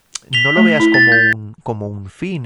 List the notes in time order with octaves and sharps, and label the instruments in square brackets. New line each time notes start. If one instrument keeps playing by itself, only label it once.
[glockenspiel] B6 F7 G7
[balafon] A3
E4
[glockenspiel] A6
G6